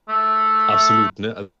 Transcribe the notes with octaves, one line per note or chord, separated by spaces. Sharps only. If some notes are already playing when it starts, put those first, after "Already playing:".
A3
A3